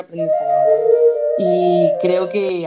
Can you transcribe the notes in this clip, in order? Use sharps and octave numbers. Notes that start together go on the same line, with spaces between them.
D#5
D#5
F5
D#5
A4
A#4
A#4
D5
D#5
F5
D#5
D5
C5